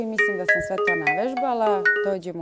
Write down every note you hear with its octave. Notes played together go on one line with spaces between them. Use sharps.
G#4 A#6 D7
D#5 G#6 B6
G#4
A#6 D7
F#5 B6 D#7
F#5
G#4
F#6 A#6
G#4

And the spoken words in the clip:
i mislim da sam sve to navežbala. Dođem